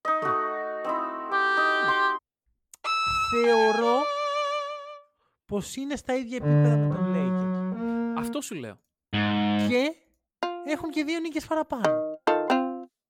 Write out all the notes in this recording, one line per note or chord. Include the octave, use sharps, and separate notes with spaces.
D#4 D#5
A3 F#4
C4 D#4 E4
G4 D6
D#4
C6
E6
G#5
D5
D3
F#3
A#3
G#2
F4
D#3
D#3 F4 A4
C4 F4